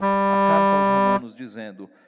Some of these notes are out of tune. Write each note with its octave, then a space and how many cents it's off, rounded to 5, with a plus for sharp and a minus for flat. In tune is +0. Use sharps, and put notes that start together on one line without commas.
G3 +10